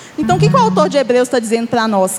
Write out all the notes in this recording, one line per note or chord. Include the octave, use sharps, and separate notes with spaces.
A3
D3
D#3
F#3